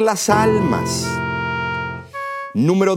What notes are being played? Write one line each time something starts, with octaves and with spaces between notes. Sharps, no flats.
F2 A2 C3 B4
A#4
C#5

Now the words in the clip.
las almas. Número